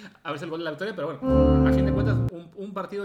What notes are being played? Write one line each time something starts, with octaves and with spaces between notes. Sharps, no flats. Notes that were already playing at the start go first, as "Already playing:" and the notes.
D2 C4
A#1